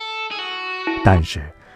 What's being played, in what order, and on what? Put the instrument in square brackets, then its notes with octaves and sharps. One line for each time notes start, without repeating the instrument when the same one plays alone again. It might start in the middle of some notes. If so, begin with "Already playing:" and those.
Already playing: [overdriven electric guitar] A4
G#4
F#4
[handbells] E4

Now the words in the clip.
但是，